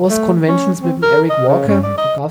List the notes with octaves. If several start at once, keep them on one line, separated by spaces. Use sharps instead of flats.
A3
C#4
C4
A#4
D#5
C#3
C#4
D5
D#5